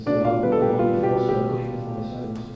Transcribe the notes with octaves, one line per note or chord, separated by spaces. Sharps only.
B2 D4 D5
B2 F4 F5
G3 B3 B4
A4
G3 G4
G3 F4
B2
G4
B2
G4
B2